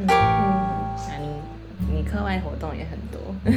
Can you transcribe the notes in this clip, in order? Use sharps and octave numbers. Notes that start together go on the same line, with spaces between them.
G4 A#4 C#5 D6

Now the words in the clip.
嗯，嗯，那你你课外活动也很多，